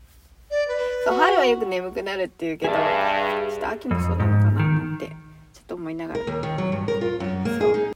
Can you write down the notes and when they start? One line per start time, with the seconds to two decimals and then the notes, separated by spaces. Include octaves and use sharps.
0.51 D5
0.68 B4
1.10 F#4
2.64 G2 G#4 E5 A5
3.91 F2
4.20 G#2
4.60 D#3
6.15 A#4
6.27 D#2
6.43 D#3
6.58 F#3
6.72 G2
6.88 A#4
7.01 F4
7.20 F#2
7.45 A#3
7.61 G#4
7.74 D#4